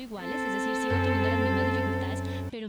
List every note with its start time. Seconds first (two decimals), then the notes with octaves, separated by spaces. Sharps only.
0.20 C4 A4
0.90 F#2